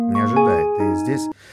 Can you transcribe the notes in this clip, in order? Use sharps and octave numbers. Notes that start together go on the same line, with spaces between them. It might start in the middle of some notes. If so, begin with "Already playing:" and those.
Already playing: A#3
C#6
G#4 G#5
D#4